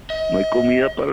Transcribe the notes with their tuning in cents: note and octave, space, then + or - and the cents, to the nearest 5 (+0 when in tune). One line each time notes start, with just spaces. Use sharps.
D#5 +35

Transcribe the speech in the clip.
no hay comida para